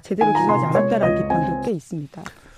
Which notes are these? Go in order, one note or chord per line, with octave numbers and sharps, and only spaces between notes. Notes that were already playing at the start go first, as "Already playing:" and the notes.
D#3 G#5
A#5
C3 C6
G#3 C#5
C#2 D#5
C4 G#5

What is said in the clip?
제대로 기소하지 않았다라는 비판도 꽤 있습니다.